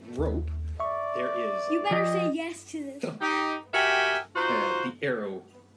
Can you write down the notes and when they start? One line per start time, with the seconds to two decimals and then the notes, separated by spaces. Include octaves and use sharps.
0.19 D#2
0.80 D5 E5 C#6
1.91 F3 D#5
3.21 D#4 G4
3.74 F#4 G4 A#4 E5 G5 G#5
4.35 D#4 F4 F#4 C5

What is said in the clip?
rope. There is You better say yes to this. thunk. Uh, the arrow